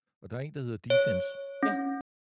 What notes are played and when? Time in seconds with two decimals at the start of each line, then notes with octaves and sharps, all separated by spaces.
0.90 C#5
1.63 C#4